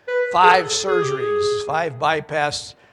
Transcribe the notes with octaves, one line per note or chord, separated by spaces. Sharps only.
B4
G#4
A4
G#4
G4
G#4